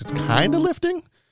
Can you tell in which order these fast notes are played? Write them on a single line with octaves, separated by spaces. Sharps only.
G#3 D4 D3 B3 D#4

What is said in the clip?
It's kind of lifting,